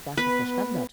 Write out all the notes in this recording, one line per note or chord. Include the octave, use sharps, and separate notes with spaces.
B3 B4